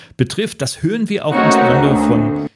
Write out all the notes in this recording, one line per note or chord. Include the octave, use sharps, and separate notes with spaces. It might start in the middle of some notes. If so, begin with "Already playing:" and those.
A3 A#3 C4 C#4 D#4 F#4
D2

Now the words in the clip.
betrifft, das hören wir auch insbesondere von